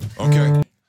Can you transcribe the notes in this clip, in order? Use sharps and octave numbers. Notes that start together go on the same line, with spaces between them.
D3